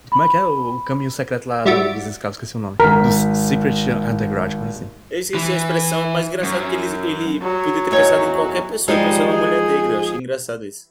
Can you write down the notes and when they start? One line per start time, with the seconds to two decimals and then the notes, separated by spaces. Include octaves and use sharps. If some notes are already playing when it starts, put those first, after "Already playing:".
0.12 B5
1.66 G3 E4 F#4 E5 A6 D7
2.80 G#1 A#4 B6
5.35 E3
6.43 F#2
7.42 F#3
7.91 E2 D#4 C#5
8.88 F3 G3 G#3 D#4
9.28 G#4